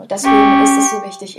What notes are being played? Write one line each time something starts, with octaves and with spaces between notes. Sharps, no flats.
C#4 G4 C#6